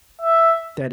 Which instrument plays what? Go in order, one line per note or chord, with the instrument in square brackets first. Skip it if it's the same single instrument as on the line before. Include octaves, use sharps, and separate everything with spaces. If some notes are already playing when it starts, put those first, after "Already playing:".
[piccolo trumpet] E5